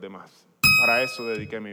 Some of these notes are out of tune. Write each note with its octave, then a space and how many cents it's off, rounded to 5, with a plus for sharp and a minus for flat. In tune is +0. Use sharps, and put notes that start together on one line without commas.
D#6 +30